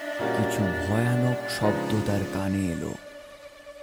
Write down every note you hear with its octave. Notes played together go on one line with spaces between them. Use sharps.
A#2 G3 A#3 C#4 F#4
C#3 F3 G#3 B3 D#4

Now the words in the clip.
কিছু ভয়ানক শব্দ তার কানে এলো।